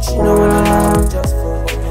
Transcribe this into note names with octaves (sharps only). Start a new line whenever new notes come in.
E3 G#3